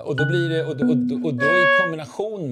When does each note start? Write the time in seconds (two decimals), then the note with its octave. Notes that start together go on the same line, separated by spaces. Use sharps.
0.18 C#3 F#6
0.82 B3
1.41 C#5